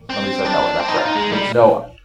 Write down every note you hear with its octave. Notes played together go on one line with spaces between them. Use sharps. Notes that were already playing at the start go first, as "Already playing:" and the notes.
C4
D4
C4
D#4
F4
D#4
G#3
G3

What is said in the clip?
Somebody said Noah. That's right. So it's Noah.